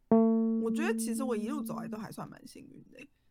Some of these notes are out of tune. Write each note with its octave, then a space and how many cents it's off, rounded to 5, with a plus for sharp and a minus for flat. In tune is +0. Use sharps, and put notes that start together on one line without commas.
A3 +40